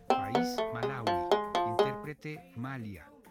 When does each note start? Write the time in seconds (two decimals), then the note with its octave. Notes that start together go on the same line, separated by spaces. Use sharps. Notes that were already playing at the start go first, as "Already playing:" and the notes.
0.10 C4
0.35 B3
0.58 A3
0.83 G#3
1.07 F3
1.31 G#3
1.55 F3
1.79 G#3